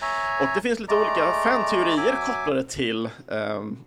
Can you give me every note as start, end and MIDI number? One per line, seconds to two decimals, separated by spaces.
0.02 0.58 73
0.02 0.58 76
0.02 0.58 80
0.02 0.58 82
0.88 1.95 56
0.88 1.95 57
0.88 1.95 74
0.88 1.95 82
1.97 2.48 54
1.97 2.48 76
1.97 2.48 80
1.97 2.48 86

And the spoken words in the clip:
Och det finns lite olika fanteorier kopplade till eh,